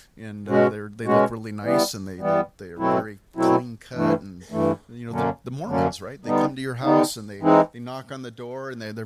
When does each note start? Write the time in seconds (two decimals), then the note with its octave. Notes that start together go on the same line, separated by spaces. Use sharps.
0.47 B2 G#3 C#4 F#4
1.05 B2 G#3 C#4 F#4
1.63 E3 G3 B3
2.20 E3 G3 B3
2.78 B2 F#3 A3 C4 E4
3.36 B2 F#3 A3 C4 E4
3.94 G2 E3 A3
4.51 G2 E3 A3
5.09 F#2 D3 F#3 A#3 C#4
5.67 F#2 D3 F#3 A#3 C#4
6.25 D3 G3 B3 D#4
6.83 D3 G3 B3 D#4
7.41 E3 G#3 C4 D#4